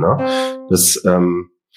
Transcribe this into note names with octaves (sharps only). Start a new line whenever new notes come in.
C4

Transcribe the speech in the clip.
Ne? Das ähm,